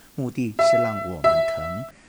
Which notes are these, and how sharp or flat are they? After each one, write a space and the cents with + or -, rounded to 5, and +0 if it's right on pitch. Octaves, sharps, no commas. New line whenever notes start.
E5 +20
E5 +0